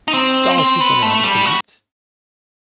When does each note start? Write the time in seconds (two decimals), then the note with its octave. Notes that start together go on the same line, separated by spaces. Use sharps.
0.08 D#4
0.14 C4
0.58 C4
0.80 B3
1.02 A3
1.24 G3
1.46 F#4